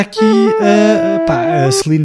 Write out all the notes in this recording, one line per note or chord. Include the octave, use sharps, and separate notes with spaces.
A4
G4
A4
F4
E4
F4
E4
F4
G4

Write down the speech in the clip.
aqui uh, pá, a Celine